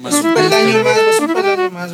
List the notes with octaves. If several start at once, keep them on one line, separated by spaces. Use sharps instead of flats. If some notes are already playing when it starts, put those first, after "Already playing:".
D4
E4
F#4
G4
A4
B4
A4
D4
E4
F#4
G4
F#4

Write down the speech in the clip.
más. Es un peldaño escalón. más, güey, es un peldaño más,